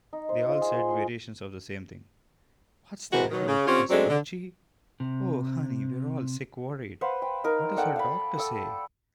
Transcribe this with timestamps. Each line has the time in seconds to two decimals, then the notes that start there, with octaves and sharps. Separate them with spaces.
0.13 D#4
0.29 C5
0.47 F4
0.61 G#4
0.76 C6
0.91 C6
3.13 C3 E3 G#3 F#4 A#4 C5
3.31 B2 D#3 F#3
3.47 C#3
3.67 D3 C4 C#4 F4 G4 C#5
3.90 F#2 F#3 G#3 A3 C4 D4
4.09 D3
5.00 C3
7.01 B4 C5 F5 F#5
7.22 G5
7.44 D#4 A#4
7.77 A4 D5 F#5 G5
7.96 F5 A5 B5
8.37 A4 D6 E6